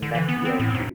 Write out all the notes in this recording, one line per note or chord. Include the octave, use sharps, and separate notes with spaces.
D3
E3
B3
C4
A2
G#2